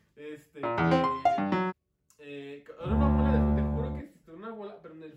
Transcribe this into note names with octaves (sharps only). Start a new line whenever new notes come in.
A#2
E2
C4
C6
F5
G2
F#3
D2 D3